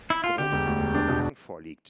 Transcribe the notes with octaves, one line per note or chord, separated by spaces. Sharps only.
E4
F4
D3 G4
E1
D2
E1
D4
B2